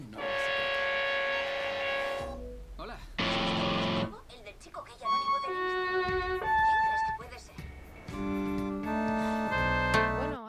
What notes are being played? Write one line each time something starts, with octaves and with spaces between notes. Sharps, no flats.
G2 A#2 D3 C#5
F2 A2
C#6
F#4
A5
G3 D4 F4 D6
A3 D4 D#4 A5
B1 C5
A3